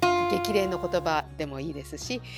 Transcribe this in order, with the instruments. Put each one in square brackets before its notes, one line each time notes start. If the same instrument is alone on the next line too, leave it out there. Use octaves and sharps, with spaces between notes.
[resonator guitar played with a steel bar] F4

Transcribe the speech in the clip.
激励の言葉でもいいですし